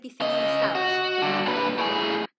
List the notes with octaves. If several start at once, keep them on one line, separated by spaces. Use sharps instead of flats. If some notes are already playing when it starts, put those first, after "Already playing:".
C#3 D#5
F#4
G2 D3
A#2 B4
A2 G#4